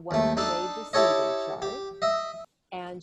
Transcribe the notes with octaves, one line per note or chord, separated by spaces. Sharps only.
D#2 A3
D4 D#4 A4
E4 G4 A4 C#5 D#5
G4
D#5 E5